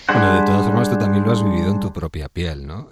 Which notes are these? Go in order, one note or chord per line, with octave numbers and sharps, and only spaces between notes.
G3 D4 G#4 C5 F#5